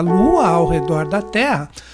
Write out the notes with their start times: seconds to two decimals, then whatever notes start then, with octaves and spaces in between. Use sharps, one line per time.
0.06 F#4 A4 F#5